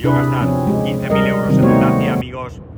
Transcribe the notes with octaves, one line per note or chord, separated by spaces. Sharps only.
C3 D4 E4 G#4 B4
F3 C4 C#4
C#3 G#3 G4
G3 A#4 D#5
C3 D#3 F#3 G3 C4 A#4
A3 B3 D#4 F#4 C5 C#5